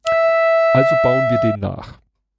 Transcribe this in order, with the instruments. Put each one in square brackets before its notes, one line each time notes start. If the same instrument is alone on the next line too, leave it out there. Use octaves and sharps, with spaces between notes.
[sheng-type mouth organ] E5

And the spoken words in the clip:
Also bauen wir den nach.